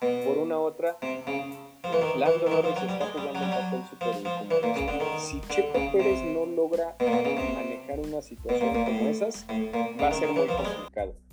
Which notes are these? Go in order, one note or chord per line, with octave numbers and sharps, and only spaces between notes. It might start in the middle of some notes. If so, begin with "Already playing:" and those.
B2
C3
C#3
F3
E3
D#3
E3
D#3
E3
F3
F#3
G3
G#3
G3
F#3
G3
F#3
F3
F3
E3
A#2
C#3
D3
D#3
D3
C#3
C3
B2
A#2
B2
C#3
C3
B2
A#2
A#2
A2
A2
A#2
C#3
D#3
D#3
E3
F3
G3
G#3